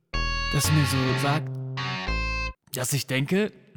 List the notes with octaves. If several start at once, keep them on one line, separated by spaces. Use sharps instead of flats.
E1 C#5
F#2 A3 C#4
C3
F#2
A1 C5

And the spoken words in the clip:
das mir so sagt, dass ich denke,